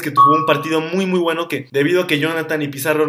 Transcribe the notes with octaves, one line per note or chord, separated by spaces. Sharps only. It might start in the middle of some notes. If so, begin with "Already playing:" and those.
C#6 D#6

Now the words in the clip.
que jugó un partido muy, muy bueno, que debido a que Jonathan y Pizarro